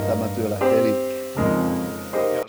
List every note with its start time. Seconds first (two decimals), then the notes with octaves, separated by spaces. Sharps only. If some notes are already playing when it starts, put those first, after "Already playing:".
Already playing: G2 A#3 D#4 A#4 D#5
0.61 C4 G4 C5
1.37 F2 C#3 G#3 D#4 A#4
2.13 A#3 D#4 G4 C5 D#5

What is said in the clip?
tämä työ lähtee liikkeelle. Ja